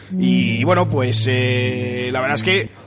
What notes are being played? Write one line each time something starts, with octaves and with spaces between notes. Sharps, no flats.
F#3
A2
G#2
A2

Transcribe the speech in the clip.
Y bueno, pues eh, la verdad es que